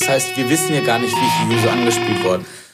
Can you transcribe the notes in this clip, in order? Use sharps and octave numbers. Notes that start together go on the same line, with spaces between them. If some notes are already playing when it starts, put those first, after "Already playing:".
F#4
E3 A#5
F4 F#4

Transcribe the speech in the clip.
Das heißt, wir wissen ja gar nicht, welche User angespielt wurden.